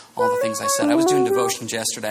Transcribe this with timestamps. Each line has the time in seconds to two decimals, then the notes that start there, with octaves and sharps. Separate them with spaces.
0.19 B4
0.41 C#5
0.63 C#5
0.82 D4
0.95 E4
1.06 F#4
1.29 G4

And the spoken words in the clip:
all the things I said. I was doing devotions yesterday.